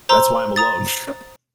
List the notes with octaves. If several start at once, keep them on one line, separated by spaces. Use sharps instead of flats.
C5 A#5 C6 E6
A#5 D#6 A6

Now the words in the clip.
That's why I'm alone.